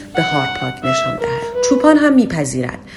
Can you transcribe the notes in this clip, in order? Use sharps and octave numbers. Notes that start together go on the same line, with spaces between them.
F#5
E5
A#4
B4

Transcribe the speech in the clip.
به هارپاک نشان دهد چوپان هم میپذیرد